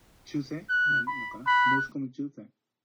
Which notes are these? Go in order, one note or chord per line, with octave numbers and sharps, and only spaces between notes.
F#6
B5
B5 F#6